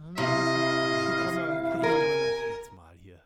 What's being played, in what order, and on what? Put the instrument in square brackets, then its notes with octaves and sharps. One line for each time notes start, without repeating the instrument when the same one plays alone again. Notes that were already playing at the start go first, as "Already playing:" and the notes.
[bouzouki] C3 [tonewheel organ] E4 F5 [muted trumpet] D#5
[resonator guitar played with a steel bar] A#4 [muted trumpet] G#5